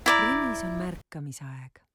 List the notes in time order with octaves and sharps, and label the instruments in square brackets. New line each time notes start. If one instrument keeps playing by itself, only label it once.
[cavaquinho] E4 D5 A#5